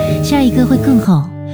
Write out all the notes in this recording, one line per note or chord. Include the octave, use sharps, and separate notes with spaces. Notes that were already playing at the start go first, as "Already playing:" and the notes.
Already playing: D#2 D#5
D#3 G#3
D#2
D#3 G#3
A2